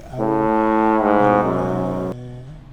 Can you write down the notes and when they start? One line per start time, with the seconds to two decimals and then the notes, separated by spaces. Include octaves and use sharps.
0.19 A2
1.02 G#2
1.44 F#2